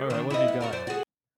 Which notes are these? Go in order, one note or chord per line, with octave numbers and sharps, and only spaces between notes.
D#3 D4
E4 D#5
B3
F#4 A#4 D5
F#2 C5 D5
F#4 G#4